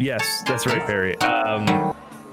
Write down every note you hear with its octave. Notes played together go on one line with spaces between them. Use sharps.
A4 C#5 A5
A#4 C5 D5 G#5 A5 C6
A4 A#4 E5
C4 D#4 F#4
D#3 F#3 G3 A3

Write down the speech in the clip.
Yes, that's right, Perry. Um,